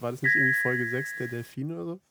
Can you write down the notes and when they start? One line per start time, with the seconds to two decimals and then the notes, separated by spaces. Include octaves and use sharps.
0.24 G#6 A#6 B6